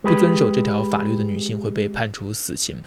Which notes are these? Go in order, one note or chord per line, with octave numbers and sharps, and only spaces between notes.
G#3 G4 B4